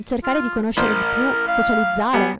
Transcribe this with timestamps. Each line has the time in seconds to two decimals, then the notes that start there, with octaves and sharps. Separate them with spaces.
0.23 F4
0.77 A1 A#4 C5
1.48 F5
2.13 G3 B3 G#5